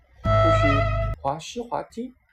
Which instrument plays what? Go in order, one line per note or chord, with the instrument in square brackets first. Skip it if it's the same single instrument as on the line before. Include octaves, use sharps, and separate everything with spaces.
[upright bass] G#1 C3 [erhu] E5